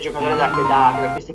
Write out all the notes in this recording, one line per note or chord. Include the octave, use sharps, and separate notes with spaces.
C3 A5
E3 E6
F6
D3 C6
C3 A#5
G5
F5